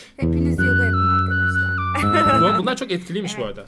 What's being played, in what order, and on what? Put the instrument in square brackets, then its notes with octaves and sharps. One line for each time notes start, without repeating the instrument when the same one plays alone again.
[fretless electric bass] E2
[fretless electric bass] F#2 [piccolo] F#6
[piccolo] E6
F#6
F#6
D6
[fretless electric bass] G#2 [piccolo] E6
[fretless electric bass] G#2
A2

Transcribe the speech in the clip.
Hepiniz yoga yapın arkadaşlar. Bu- Bunlar çok etkiliymiş bu arada.